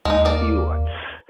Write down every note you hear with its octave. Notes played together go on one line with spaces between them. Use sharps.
D#2 G#3 D#4
A#3 D5